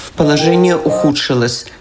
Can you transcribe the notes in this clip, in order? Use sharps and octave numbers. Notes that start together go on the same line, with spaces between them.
F3 D#5
E4 F#4 A#4 G5
F#2 C5 D#5